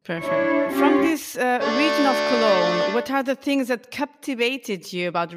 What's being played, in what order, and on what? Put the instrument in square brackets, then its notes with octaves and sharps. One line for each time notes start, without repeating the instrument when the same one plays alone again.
[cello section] D4 E4 C#5
C#4 F4 G4
[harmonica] A3 D4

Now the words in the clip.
Perfect. From this uh, region of Cologne, what are the things that captivated you about the